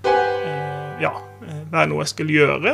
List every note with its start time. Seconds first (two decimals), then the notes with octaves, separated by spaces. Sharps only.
0.04 G4 B4 C5 F#5 G#5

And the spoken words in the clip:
eh, Ja, være noe jeg skulle gjøre.